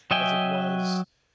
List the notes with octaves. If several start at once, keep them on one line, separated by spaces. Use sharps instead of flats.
F#3 D#5 E5 G5 G#5